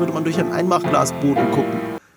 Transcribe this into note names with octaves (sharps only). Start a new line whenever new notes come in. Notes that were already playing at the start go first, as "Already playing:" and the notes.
Already playing: A2 F3 A3 C4
A#2 F3 A3
F2 C3 F3 A3
A#1 A2 G3 A#3 F4